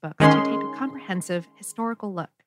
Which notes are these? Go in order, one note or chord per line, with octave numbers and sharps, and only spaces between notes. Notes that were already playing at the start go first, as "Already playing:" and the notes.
D#3 G#3 C#4 C6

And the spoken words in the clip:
books to take a comprehensive historical look